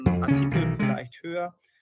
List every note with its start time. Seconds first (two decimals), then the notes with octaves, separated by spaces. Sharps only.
0.06 F2
0.28 D2 C#3 C#4
0.51 B1 D#3 E3
0.79 C3 G#3